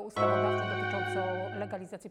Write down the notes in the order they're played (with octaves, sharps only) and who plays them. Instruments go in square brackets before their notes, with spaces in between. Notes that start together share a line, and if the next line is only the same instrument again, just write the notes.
[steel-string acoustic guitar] G#2 [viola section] F#4 F#5 G5 [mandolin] E5 C#6 E6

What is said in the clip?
ustawodawczą dotyczącą legalizacji